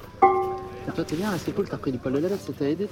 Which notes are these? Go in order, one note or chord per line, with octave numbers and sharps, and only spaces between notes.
F#4 G5 D6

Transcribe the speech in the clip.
Et toi, t'es bien, c'est cool. T'as pris du poil de lait, ça t'a aidé.